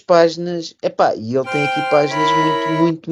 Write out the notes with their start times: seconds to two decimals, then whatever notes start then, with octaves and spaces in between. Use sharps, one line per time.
1.46 C5 G5 F6
2.10 E4 A#4 C#5 B5